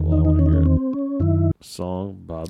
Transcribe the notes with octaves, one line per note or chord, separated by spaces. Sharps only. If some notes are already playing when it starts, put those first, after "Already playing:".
Already playing: E2 D#3
D#4
D#4
C#4
D#4
C#4
C4
C#4
F#2 D#3 E4